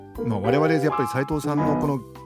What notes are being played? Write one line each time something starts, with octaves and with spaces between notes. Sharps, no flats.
A#3
G4 B4 F5
G#5 C6 D6 E6
D3
B1 D#3 B3 D#5 G#5 B5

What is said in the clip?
まあ、我々やっぱり斉藤さんのこの